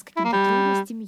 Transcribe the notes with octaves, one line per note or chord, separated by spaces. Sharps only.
E4
A#3
G3